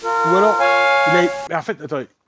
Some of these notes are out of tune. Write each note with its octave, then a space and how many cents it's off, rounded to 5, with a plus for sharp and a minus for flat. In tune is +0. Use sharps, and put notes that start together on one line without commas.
F4 +0 A#4 -30
C#5 +0 F5 +5 G#5 +0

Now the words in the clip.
Ou alors, il avait. mais En fait, attends,